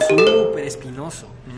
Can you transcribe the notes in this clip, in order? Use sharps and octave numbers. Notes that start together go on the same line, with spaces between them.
D#5
G4
A4
C5